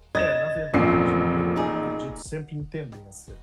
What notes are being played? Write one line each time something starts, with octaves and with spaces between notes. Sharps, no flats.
D#5 G#6 A6 E7
A1 F2 A#2 C#4 C7
D#4 G#4